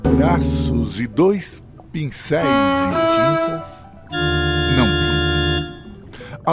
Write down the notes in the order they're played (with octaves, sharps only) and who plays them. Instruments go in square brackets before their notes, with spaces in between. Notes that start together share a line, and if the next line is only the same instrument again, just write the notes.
[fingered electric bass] D#2 C#3 [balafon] C4 G#4 B4
[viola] C#4
E4
[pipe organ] D#2 D3 F4 F6 G#6 A6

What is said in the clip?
braços e dois pincéis e tintas, não pinta. A